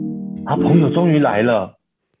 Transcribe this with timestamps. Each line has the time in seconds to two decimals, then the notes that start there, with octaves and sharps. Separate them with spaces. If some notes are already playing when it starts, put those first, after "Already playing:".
Already playing: D#3 G3 A#3
0.56 F3 A3 D4